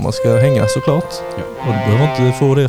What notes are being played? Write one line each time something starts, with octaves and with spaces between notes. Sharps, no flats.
C5
E3 F3 A#4 C5
C3